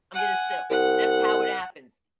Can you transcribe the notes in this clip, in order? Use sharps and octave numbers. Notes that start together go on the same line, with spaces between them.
F#5 G#5
C2 F#5